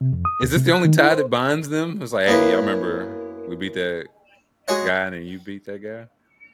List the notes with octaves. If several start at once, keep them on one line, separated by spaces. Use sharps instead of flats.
C3
F2
D#6
D2
C3
F#6
D#3
E4
C5
F#2 A#3 B3 E4 B4
G#3 F#4 G#4 C#5 D#5 F#5